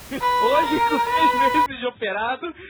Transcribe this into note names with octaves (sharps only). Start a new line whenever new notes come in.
B4
A#4
B4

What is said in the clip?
Hoje, com seis meses de operado,